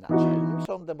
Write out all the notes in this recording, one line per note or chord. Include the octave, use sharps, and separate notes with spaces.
E3 B3 D#4 F#4